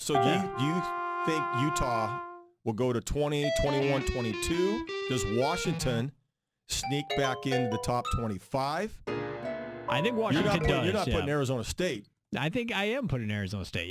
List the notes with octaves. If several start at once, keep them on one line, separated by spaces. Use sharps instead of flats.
G4 F5
F4
E5
D4
D3
F#4
F4
E4
G4
A#4
E3
D#3
G5
G#4 D5 F5 C#7
C6
B4 F5 F#5 A6 C#7 F7
B5
D#6 E6 E7
C#2 A#2 D3 D4 G#4 A#4
B3 E5
D5 B5 C#6
C2 F#2 G#3
A#4 F5 C#7 D7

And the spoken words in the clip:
So do Yeah. you you think Utah will go to 20, 21, 22? Does Washington sneak back into the top 25? I think Washington you're not putting, does. You're not yeah. putting Arizona State I think I am putting Arizona State.